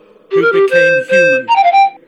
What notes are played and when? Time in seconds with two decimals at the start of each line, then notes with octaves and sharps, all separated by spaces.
0.31 G4
0.42 A#4
0.52 G4
0.71 C5
1.09 C5
1.48 A#5
1.56 G5
1.64 F5
1.72 G5